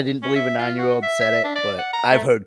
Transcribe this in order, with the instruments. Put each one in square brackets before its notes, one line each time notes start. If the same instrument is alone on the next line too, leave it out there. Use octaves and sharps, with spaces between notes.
[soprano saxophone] C#4
E5
F4
F#4
E5
E5
D4
D5
F#5
A#5
A3